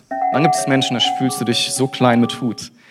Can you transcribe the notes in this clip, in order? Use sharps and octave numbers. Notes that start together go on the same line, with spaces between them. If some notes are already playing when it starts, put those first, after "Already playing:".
C#4 E5
F#5
G#4 E5
F#5
C#5 E5
C#4
G#5
C#4 F#5
G#4
C#5
C#4
C#4
G#4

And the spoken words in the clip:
Und dann gibt es Menschen, da fühlst du dich so klein mit Hut.